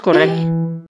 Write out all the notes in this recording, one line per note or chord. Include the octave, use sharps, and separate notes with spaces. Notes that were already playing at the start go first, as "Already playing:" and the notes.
E3